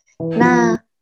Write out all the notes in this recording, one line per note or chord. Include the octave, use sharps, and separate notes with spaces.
E3
F3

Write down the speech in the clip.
Nah,